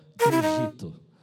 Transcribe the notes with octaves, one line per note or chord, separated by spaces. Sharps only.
A#4
E4
D#4